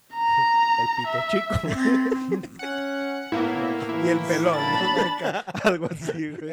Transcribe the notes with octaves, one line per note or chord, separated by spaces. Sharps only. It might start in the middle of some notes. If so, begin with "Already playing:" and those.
A#5
E5
C4
C#4 F#5
A2 A#3 B3 E4
E3 E4
D4 A5 B5 A6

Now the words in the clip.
El pito chico. No, y el pelón, ¿no? Acá, algo así, güey.